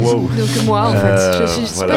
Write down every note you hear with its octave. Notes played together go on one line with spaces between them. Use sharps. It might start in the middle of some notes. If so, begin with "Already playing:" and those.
Already playing: B2
C4
B2 C#4
C#4
A2
A2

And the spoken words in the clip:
Donc moi, en fait, Euh, je suis voilà.